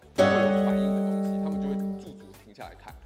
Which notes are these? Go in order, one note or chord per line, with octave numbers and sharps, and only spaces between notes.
G3 A4 C#5 D#5 F#5